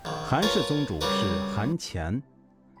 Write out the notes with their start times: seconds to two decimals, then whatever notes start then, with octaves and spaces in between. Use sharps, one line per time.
0.05 A#1 D#3
0.42 F4 A#4 B4 C#5 G#5
1.01 C#3 G3 F#4 A#4 B4